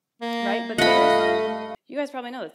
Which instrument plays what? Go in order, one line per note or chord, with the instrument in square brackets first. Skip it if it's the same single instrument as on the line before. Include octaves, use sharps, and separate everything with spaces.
[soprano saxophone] A#3
[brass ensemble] G2 F4 F5 [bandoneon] A3 [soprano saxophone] D#5 [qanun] F#5 B5